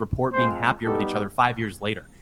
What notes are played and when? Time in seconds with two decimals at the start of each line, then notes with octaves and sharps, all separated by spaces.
0.33 G#3 C4 F4 C5
0.84 G3 B3 D#4 G4 A4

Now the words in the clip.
report being happier with each other five years later.